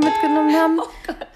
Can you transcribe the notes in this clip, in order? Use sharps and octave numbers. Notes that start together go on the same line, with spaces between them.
G#4 A4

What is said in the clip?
mitgenommen haben. Oh Gott.